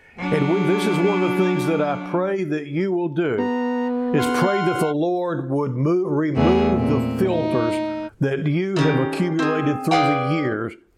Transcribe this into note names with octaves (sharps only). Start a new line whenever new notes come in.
F#3 D4
B3 A#5
F#5 C6 F6
E2 A3 G#4
A#2 C4
D#4
D#3 C#4 G4
C4 G#4
G#4 B4 D5 F5 G5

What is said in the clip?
And this is one of the things that I pray that you will do is pray that the Lord would move, remove the filters that you have accumulated through the years